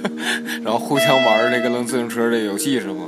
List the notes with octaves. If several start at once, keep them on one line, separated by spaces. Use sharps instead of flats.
E5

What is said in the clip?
然后互相玩这个扔自行车的游戏是吗？